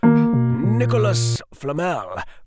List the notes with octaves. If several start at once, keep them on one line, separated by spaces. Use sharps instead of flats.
D#3 A#3
B2
A#2